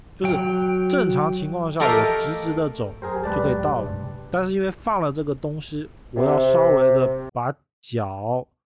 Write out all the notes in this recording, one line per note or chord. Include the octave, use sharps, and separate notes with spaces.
F#3 G5
A3 G4 A4 A#4 D#5 F5
F#2 G4 G#4 A#4 C5
D1 G#3 A3 B4 D5 A5
G2 C3
C3